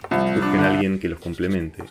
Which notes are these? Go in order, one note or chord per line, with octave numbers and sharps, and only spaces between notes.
C2 F3
D4
D3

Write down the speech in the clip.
busquen a alguien que los complemente.